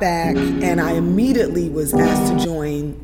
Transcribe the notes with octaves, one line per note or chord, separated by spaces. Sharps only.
E2 C#3 F3
D#3 G3 B3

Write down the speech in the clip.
back and I immediately was asked to join